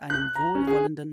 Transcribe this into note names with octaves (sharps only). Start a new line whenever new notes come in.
F#6
A#5
C#4
G#4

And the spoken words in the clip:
einem wohlwollenden